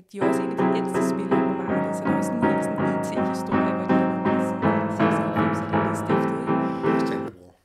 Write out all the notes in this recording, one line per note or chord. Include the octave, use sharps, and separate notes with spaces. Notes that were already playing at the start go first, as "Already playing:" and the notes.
C3 F#3 C4 E4 G#4
C3 F#3 C4 E4 G#4
C3 F#3 C4 E4 G#4
C3 F#3 C4 E4 G#4
G#2 D#3 F#3 C#4
G#2 D#3 F#3 C#4
G#2 D#3 F#3 C#4
G#2 D#3 F#3 C#4
G#2 F#3 C4 D#4
G#2 F#3 C4 D#4
G#2 F#3 C4 D#4
G#2 F#3 C4 D#4
G#1 G#2 E3 A3
G#1 G#2 E3 A3
G#1 G#2 E3 A3
G#1 G#2 E3 A3
C3 E3 A3 C4
C3 E3 A3 C4
C3 E3 A3 C4